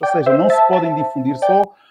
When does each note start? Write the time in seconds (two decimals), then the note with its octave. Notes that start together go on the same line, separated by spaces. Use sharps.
0.03 D5 G5
0.26 C5 E5
0.50 E5 A5
0.73 E5 A5
1.42 D5 G5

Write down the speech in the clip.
ou seja, não se podem difundir só